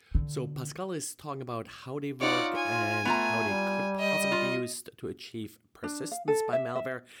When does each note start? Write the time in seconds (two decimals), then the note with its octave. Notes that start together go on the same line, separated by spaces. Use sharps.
0.15 D3
2.21 D#4 F4 C#5 D5 F#5
2.55 G#5
3.05 A3 B3 F4 A#5
3.48 G3
3.99 D#5
4.32 F4
5.84 D4
6.11 F5
6.28 A4
6.53 E5
6.75 E5